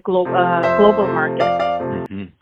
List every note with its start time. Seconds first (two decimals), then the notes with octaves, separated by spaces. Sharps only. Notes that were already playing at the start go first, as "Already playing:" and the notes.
0.25 C3 F3 A3
0.63 F2 C5 E5
1.01 C3 F3 A3
1.40 F2 D5 F5
1.59 D5 F5
1.79 C3 F3 A3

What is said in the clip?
glo- uh, global market. Mm-hmm.